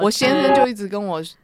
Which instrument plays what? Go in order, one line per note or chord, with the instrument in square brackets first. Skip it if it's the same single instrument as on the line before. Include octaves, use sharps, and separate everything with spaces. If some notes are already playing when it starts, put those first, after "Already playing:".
[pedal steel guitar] F#3 C#4 G#4 C#5
[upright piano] G#5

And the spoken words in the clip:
我先生就一直跟我。